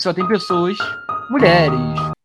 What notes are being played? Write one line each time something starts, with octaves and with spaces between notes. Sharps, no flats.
D#6
D#6
F6
D#6
D#2 D#3 A#3 C#6
D#6
D#6